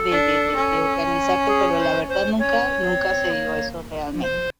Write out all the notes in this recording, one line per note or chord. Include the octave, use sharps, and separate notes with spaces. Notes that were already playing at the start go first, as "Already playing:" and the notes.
Already playing: A4
D4
C#4
G#4
C5
C5
C#4 C#5
C4
A#3
C5